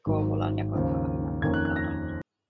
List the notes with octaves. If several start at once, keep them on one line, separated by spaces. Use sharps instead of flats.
G#1 G#2 D#3 F#3
D#2 C#3 F3
F2 D#3 A#3 C#4 G#6
F#6
F#6
A#6